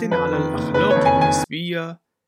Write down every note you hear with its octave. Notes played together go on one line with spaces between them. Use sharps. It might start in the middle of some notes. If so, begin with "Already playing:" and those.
Already playing: F3
F2 B4
D#3
F#1
F#1 B4
C#5
F2
G#5
D#3 G#5